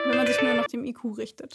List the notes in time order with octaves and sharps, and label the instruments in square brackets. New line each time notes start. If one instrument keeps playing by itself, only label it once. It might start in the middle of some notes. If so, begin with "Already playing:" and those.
Already playing: [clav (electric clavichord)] E4 [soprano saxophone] D5
[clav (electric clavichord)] C5
B4
A4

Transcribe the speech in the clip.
Wenn man sich nur nach dem IQ richtet.